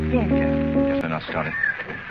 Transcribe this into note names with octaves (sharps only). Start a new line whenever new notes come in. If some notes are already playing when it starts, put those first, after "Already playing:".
Already playing: D#2
C#4
C#4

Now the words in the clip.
Yes. Yeah, just a minute, I'll start it.